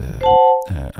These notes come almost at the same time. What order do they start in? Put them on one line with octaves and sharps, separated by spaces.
C5 A5 F#5